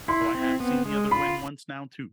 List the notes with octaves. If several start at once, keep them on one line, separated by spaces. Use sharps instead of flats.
E4 C6
C4
B3
G#3
F4 B5